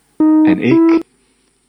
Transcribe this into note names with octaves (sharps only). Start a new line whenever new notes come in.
D#4
E4